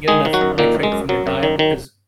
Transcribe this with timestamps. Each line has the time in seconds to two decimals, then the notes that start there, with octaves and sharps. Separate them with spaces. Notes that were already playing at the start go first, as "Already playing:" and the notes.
0.08 D#3 G#3 G#4
0.25 D#3
0.33 F#3 F#4
0.41 F#2
0.58 A#2 D#3 A#3
0.75 F#2
0.83 G#3
0.92 F#2
1.09 F#2 F#3
1.27 F#2
1.43 D#3
1.59 D#3